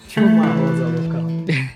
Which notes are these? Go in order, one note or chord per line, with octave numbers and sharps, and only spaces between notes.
A3
E3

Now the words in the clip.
Tinha uma rosa louca lá.